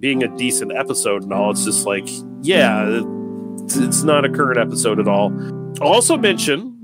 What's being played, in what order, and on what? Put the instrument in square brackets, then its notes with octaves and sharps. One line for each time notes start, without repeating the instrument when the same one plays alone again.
[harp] F3 C4 G4
B2 G3 D4
A2 G3 B3 D4 A4
C3 E3 G3 B3 D4
C3 G3 C4
B2 A3 E4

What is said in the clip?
being a decent episode and all. It's just like, yeah, it's, it's not a current episode at all. I'll also mention